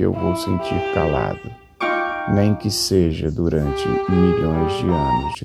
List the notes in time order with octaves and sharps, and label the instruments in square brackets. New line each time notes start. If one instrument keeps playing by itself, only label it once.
[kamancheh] E4
G4
[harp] D#4 F4 G5 C#6 D6
[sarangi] G4
G#4
G3
A#5